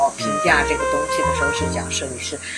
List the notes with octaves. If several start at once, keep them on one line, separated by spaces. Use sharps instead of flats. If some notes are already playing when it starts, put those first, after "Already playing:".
D#5
A#4
C5
C5
A#4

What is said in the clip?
评价这个东西的时候是讲设计师。